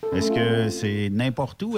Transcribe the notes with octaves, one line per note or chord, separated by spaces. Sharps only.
A4
C#4
A3
F4
C4